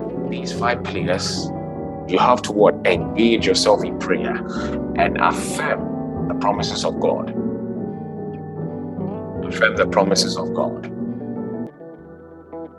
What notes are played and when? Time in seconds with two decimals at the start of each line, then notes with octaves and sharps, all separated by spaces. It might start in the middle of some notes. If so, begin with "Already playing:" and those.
Already playing: C3 F3 G#3 C#4 F#4
0.15 C3 F3 G#3 C#4
0.55 F#2 C#3 E3 G3 F#4
0.96 F#2 C#3 E3 G3
1.35 D#2 D#3 G3 A#3 C#4 E4
1.55 E4
1.75 D#2 D#3 G3 A#3 C#4
2.15 G#2 E3 A3 D4
2.56 G#2 E3 A3 D4
2.95 F2 C3 E3 E4
3.16 D#4
3.36 F2 C3 E3 E4
3.75 D#2 D3 F#3 A3
4.16 D#2 D3 F#3 A3 F4
4.56 C#2 C#3 F#3 B3 D4
4.96 C#2 C#3 F#3 B3 D4
5.35 D#2 D#3 G3 C4 G4
5.75 D#2 D#3 G3 C4
6.16 F2 C3 E3 A3 C4 G4
6.56 F2 C3 E3 A3 C4 G#4
6.96 A#2 F#3 A3 C#4
7.35 A#2 F#3 A3 C#4 A4
7.76 G2 D#3 G#3
8.16 G2 D#3 G#3
8.56 G2 E3 G3 B3 A4
8.97 G2 E3 G3 B3
9.35 F2 C3 F3 G#3 A#4
9.75 F2 C3 F3 G#3
10.16 A#2 F#3 A#3 A#4
10.57 A#2 F#3 A#3
10.96 A#2 G3 B3
11.36 A#2 G3 B3 A4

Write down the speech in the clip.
these five pillars, you have to what? Engage yourself in prayer and affirm the promises of God. Affirm the promises of God.